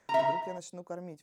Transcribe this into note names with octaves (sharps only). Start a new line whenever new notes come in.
A#5
E5
A#5